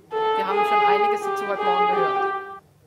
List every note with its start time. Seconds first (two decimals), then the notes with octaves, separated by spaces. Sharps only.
0.13 A4
0.50 G#4
1.22 G4
1.58 G#4
1.93 G4